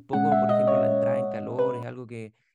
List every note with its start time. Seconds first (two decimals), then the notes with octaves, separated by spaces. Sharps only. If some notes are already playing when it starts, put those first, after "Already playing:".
0.13 A#2 G#3 C#4 F#5
0.32 E5
0.49 D#5
0.67 C#5
1.59 B4